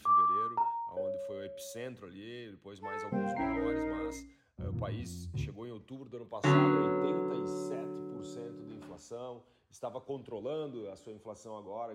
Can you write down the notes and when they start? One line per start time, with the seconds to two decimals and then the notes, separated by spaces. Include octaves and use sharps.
0.05 D6
0.57 A#5
0.97 C#5
2.81 A4
3.12 C3 G3 A#3 C5 F5 G5
3.36 A#1 C#4 E4 G5 A#5 C7
3.55 D#4 A#4
4.59 E1 B1 F#2
4.72 E1 A#2 D3 D#3
4.86 A2
4.99 F2
5.34 D2 G#2 B2 D3
6.44 D3 F#3 B3 C#4